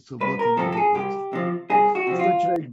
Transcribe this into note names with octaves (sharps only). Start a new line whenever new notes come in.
C2 B4
A#4
C3 F3 A4
A4
G#4
C2 G4
C3 F3
C2 G#4
F#4
C3 F3
F4